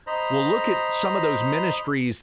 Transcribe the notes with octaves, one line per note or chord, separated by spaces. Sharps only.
C5 D#5 A#5 B5